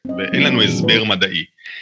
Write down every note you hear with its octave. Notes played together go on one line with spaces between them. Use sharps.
C4 C#4 D#5
F#3 G#3 B3 C#4 D4 F4
A#2 D#3 E3 F#4 G#4
A3 E4 B4